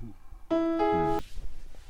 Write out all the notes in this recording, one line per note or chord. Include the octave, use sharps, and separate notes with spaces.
E4
G#4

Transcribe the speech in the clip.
うん。